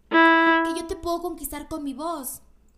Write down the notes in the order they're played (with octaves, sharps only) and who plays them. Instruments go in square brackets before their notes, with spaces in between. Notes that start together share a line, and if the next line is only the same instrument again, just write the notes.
[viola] E4